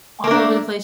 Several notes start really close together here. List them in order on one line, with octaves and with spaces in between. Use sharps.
A#3 A#4 D4 A3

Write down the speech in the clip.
all over the place.